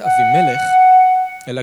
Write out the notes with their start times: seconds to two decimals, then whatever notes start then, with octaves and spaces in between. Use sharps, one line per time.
0.05 F#5